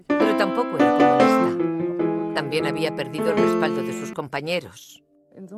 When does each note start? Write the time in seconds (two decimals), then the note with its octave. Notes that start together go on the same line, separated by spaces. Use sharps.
0.10 D4
0.20 C4 E4
0.79 B3 D4
1.00 B3 D4
1.20 A3 C4
1.40 F3
1.59 E3
1.79 F3
1.99 E3 G#3
2.59 E3 G#3
3.18 A3
3.28 G#3
3.37 F3 A3